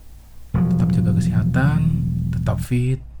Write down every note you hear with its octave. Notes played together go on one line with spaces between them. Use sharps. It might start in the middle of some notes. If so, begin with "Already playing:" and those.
E1 F3 F#3